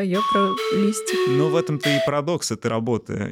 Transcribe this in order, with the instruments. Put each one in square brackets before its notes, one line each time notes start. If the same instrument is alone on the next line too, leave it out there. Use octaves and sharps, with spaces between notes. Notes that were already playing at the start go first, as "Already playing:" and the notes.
[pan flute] C#6
A4
F#4
E5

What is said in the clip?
Я про листик. Но в этом-то и парадокс этой работы.